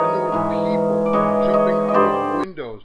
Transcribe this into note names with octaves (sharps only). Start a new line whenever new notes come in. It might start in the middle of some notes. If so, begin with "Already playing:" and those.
Already playing: G#2 E3 G#3 A#4 C#5 D#5
G#2 E3 G#3
D5
G#2 E3 G#3 C#5 D#5
C#5 D#5
D#5
G2 D3 G3 C5 D5